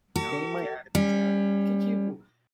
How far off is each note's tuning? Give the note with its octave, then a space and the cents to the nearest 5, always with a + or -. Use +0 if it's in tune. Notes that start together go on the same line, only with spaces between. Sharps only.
F#4 +45 A4 +45
G3 +25 C#4 +0